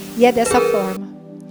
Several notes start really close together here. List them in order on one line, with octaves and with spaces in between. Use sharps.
B4 G#4 A#4